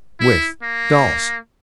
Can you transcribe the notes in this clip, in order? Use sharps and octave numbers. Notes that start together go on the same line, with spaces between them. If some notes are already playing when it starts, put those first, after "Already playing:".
E4
A#3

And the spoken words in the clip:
with dolls.